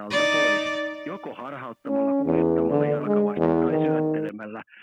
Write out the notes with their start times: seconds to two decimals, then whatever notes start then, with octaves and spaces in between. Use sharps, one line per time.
0.11 D#4 D5
1.88 C#4
2.25 E2
2.71 D3
3.05 G#3
3.36 E2
3.70 D#3